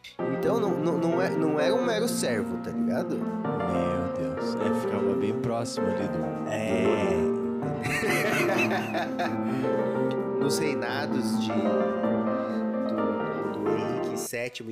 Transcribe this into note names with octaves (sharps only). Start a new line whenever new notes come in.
F3 D#4 G4
C3
F3
F3
C3 G4 A#4
C3
C4 A4 C5
F3
A#2
A#3
A#2
A#2
F3
A3
D3 A#4 D5
D5 F5
C4
C5 D#5
C4
C4
A#2 A#4 D5
A#2 A4 C5
G3 G4 A#4
C3
C3
C4
A#3 A4 C5
D#3
D#3
D#3
A#2 G4 A#4
F4 A4
G3
D#4 G4
A#2
A#3
D3
D3
D3 F4
D#4
D3
F4
D#4
A2 F4
A2
C4
A2
C3
A4 C5
G3
G4 A#4
C3 G4 A#4
G3
A2 G4 A#4
C4
A2
A2
A2
D5 F5
G3
C5 D#5
G3 D5 F5
A2 A#4 D5
C4 C5 D#5
A3
C4 D5
D#5
C4 A#4 D5
D#3 G4 A#4
G3
D#3 F4 A4
D#4 G4
D#3
F4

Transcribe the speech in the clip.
Então não, não, não, é, não era um mero servo, tá ligado? Meu Deus. É, ficava bem próximo ali do, do É, olho, né? entendeu? Nos reinados de do, do, do Henrique VII